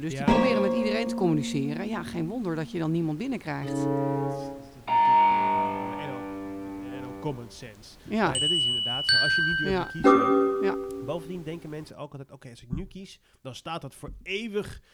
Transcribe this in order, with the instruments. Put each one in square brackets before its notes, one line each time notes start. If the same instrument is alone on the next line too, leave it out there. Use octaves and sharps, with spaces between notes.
[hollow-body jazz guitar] A#3 G4 C5 C#5
[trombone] C#3 [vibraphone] D#4 A4 C#5
[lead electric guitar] G2 A#5
[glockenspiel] F#7
G6
[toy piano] C#4 G4 B4 D6 D#6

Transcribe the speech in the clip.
Dus Ja. die proberen met iedereen te communiceren. Ja, geen wonder dat je dan niemand binnenkrijgt. Het is, het is natuurlijk koren molen. En ook, en ook common sense. Ja, Maar dat is inderdaad zo. Als je niet durft Ja. te kiezen. Ja. Bovendien denken mensen ook altijd: oké, als ik nu kies, dan staat dat voor eeuwig